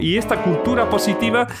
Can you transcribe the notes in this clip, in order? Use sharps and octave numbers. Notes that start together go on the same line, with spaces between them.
D3 G#3 A3
F#3 G#3 C4 D#4 C#5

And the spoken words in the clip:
Y esta cultura positiva,